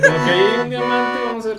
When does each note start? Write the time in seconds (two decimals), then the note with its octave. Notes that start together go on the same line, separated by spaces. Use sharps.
0.07 B3 F#4 B4 E5 A5
0.75 B3 F#4 B4 D5